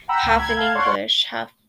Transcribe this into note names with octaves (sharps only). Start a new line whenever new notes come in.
F#5 G5 A#5 B5 E6
C#2 A2
G#6
F5 A5
C#5 D5 F#5 C6 C#6